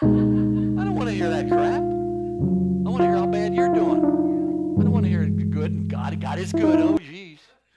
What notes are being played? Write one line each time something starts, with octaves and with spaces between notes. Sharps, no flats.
C#2 B2 G#3 D#4
F4
F4
F2 C#3 F#3
F4
F4
E4
D#4
D4
G2 E3 G#3
E4
D#4
E4